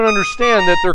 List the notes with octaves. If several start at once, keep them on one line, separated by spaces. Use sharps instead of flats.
D#6
D6
A#5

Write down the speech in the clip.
to understand that they're